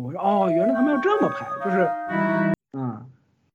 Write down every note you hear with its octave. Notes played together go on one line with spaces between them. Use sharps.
E5
G5 C#6
C#5 D#6
D#4 F5
E3 G3 D#4 E4 F#4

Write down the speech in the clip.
我说哦，原来他们要这么拍，就是，嗯，